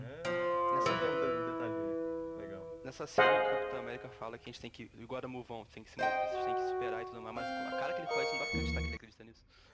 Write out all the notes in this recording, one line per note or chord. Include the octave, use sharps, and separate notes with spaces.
F3
E3
G#4 C5 D#5 F5 F#5
C5 D#5 G5
F#4
C4 F5 G5
C5
A#4 D#5 F5 C#6 C#7
D2 E3 A#3